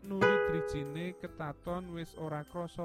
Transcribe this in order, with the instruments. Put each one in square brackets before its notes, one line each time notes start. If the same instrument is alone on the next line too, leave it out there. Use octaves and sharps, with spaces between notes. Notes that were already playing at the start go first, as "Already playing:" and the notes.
[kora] G#4 B4